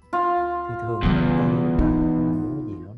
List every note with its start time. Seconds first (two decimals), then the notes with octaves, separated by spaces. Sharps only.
0.13 F4
1.03 E2 C#3 G3
1.79 D#4